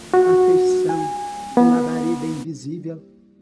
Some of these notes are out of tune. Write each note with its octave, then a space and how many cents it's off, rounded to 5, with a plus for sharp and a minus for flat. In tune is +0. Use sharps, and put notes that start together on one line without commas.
F#4 -15
G#5 -25
B3 -25